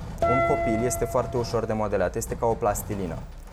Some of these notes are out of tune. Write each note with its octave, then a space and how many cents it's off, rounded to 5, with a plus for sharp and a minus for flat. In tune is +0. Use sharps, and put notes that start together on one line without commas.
E5 +45